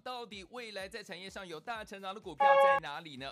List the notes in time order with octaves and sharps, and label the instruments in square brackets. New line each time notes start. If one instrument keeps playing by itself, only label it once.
[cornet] C#5 [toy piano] G#5